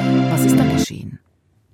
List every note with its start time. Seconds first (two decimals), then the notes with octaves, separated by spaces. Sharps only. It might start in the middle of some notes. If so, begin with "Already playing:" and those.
Already playing: C3 G3 C4 E4 F5
0.48 F2 D3 A3 E4